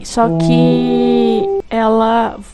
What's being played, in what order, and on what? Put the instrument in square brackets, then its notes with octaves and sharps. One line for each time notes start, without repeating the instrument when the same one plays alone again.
[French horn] E3
G4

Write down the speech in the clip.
só que ela,